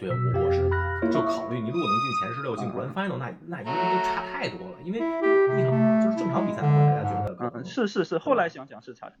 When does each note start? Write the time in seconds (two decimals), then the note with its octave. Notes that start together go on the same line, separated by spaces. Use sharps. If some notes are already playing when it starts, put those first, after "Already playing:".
0.10 B2 E6 B6
0.33 F2 G4 F5
0.71 B5 F6 F#6 A#6
1.02 A#3 E4 F4 C#5
1.15 E5 C#6
1.75 D#6
3.67 F#3 A3 A#5
5.00 E4
5.22 G4
5.48 C3
5.72 A3
6.17 E4
6.35 G#3
6.62 D3
7.02 G#2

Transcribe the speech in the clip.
对我我是 就考虑你如果能进前十六进嗯 Grand Final，那那一个人就差太多了，因为这个一场就是正常比赛的话，大家觉得可能嗯，是是是，后来想想是差。